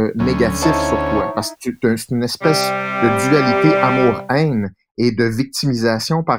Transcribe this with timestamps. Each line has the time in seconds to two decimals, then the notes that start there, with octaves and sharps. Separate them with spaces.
0.20 D2 F#3 C#4
0.62 D#4 E4 C5 C#5 F#5 A5
2.42 C3 G3